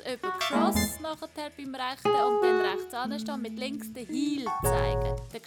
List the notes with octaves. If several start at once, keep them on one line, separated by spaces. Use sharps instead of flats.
F#4
E5 F5 C#6 D6 G6 A6
G#3 A#3 E4
E2 A2 G#3 A6 C7
G#4
F#4
A3
D#4
F#5 G5 A5 C#6
G#1 A#2 G#4 C#5 F#5 A#5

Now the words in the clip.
über Cross nachher beim rechten und dann rechts anstehen, mit links den Heel zeigen. Dann